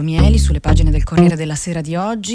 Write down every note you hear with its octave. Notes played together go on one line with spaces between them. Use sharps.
C#2
F1
F3